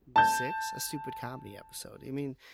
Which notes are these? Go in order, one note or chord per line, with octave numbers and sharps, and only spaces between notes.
A5 G6